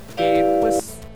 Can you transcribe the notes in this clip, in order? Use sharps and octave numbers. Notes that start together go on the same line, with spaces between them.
E4 G4 B4 D5 F5